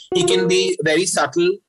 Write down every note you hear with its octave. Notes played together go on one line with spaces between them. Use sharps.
F#4
F4
A#4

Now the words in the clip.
He can be very subtle.